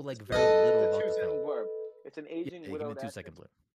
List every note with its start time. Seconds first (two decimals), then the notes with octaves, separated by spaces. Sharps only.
0.32 A4 B4 D#5